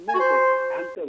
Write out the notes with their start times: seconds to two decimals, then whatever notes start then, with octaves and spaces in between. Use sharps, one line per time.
0.09 G#5
0.14 F#4
0.20 C5